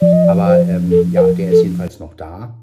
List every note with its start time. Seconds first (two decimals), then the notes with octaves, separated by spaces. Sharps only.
0.01 F3 D5
0.13 D#5
0.24 D5
0.46 C5
0.91 A4
1.17 C5
1.21 A#4
1.51 A4